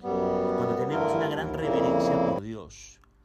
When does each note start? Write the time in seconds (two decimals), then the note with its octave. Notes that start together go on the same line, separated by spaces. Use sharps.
0.03 F#2 G3 B3
0.91 G2 D3 A3 E4 F4 A#4
1.31 D#2
1.62 F2 A#2 C#3 A#3 E4